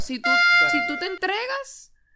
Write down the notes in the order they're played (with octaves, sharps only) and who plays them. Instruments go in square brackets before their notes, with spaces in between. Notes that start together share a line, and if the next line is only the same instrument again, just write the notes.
[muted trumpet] F5